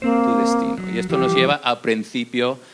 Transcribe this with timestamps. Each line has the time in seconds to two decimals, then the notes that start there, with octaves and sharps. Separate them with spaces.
0.02 A#3 C4 C5
0.78 F#3
1.10 E3 F3 G3 G4